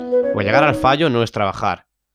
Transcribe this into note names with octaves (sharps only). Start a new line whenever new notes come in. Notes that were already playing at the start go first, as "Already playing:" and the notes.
Already playing: B3 E4
B4
C#4 C#5
D#4 C#5